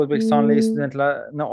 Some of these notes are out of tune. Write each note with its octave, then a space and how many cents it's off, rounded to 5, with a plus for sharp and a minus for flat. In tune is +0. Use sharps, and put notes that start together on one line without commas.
A3 +20